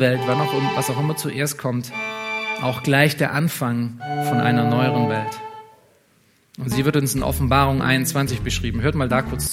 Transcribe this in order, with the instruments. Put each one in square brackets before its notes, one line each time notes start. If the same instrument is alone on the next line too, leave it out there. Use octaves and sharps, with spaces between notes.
[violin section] G4 A4 B5
[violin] A3 D6
[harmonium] D3 [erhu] F#5
[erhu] A4
[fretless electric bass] G#3
D#1
E3
G#2
F1
A3
D2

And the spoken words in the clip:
Welt, wann auch, was auch immer zuerst kommt, auch gleich der Anfang von einer neueren Welt. Und sie wird uns in Offenbarung 21 beschrieben. Hört mal da kurz